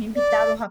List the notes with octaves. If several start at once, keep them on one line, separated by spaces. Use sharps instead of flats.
D5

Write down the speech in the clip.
invitados a